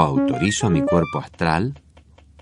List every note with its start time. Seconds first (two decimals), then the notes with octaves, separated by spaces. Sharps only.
0.16 C#4
0.33 F5
0.45 A#6
0.61 G#4
0.74 C#4
0.87 D5
1.02 D6